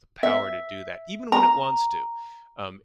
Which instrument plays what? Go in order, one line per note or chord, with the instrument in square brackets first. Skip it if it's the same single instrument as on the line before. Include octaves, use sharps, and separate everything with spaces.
[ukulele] E5
A#5